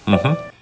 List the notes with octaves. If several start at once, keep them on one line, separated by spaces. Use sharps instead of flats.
D5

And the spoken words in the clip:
Mhm.